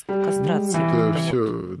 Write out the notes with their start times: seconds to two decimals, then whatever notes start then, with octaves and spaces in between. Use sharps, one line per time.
0.09 G3
0.74 E3